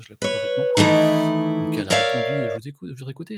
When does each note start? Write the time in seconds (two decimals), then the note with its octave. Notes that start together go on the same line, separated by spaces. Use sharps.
0.22 B4 C#5
0.77 D#3 E3 A3 D#4 E4
1.90 A#4 C#5 D5 E5 F5